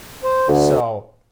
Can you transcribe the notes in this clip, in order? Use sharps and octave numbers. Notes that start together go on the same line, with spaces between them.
C5
D2 D3